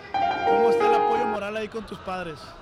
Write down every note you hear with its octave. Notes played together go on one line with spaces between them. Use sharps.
G5
F5
G5
A#4
G#4